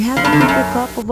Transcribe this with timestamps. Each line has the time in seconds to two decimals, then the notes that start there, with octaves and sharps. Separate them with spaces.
0.17 F3
0.25 G2
0.33 D3
0.41 E2
0.49 F#2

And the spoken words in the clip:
have a quick recap of